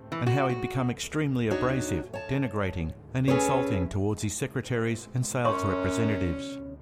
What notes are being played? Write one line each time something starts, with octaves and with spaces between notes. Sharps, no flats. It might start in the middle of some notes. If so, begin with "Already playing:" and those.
E3
F#4
F#4
D4 D#4 F#4 C#5
C#5 A5
C#4 G#4 A4 B4 C#5
F#2 C#4 C#5 C6 C#6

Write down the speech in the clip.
and how he'd become extremely abrasive, denigrating, and insulting towards his secretaries and sales representatives.